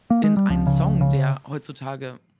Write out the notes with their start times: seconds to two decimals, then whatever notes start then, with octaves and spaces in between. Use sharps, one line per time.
0.10 A#3
0.24 G#3
0.37 G3
0.50 C#2 F3
0.67 C#3
0.83 C#2
1.01 C#3